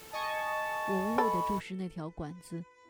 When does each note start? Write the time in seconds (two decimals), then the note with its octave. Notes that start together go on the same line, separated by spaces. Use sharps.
0.13 D#5 G#5 A5 C#6
1.18 A4 B5